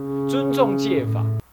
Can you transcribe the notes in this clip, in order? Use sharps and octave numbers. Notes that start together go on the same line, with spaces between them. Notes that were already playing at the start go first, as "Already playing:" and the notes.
Already playing: C#3
A2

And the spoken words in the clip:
尊重戒法，